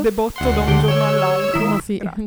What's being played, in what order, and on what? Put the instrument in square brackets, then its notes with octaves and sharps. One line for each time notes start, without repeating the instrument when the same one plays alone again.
[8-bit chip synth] D2 F#5 C6
[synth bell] D3 G4 G7
[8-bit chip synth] C#5 E6
[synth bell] D#3 E4 E6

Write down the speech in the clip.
Debotto da un giorno all'altro. Ma sì, Grazie.